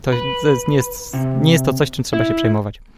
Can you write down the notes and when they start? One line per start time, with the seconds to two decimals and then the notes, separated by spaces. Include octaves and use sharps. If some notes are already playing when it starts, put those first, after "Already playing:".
0.12 B4
1.13 C3
2.13 E4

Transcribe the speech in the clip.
To, to jest, nie, jest, nie jest to coś, czym trzeba się przejmować.